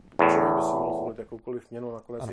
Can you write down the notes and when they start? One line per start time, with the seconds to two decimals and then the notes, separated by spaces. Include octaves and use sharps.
0.19 E2 A2